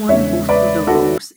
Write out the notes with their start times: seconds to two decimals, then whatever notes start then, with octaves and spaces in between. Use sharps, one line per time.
0.09 E2 C#3 G#3 D4 C#5 E5
0.49 B4 D5
0.87 F#4 A4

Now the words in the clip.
want to go through the wrongs